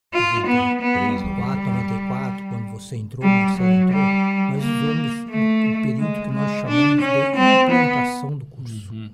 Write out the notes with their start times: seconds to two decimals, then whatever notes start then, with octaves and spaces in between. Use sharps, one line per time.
0.13 F4
0.47 B3
0.81 B3
1.16 G3
3.22 G3
3.57 F#3
3.92 G3
4.60 A#3
5.30 A3
5.99 G#3
6.33 G#3
6.68 D4
7.01 C#4
7.36 C4
7.71 B3